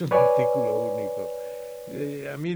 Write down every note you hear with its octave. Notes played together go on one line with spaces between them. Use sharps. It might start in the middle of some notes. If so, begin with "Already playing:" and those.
B4 C#5 D5 G#5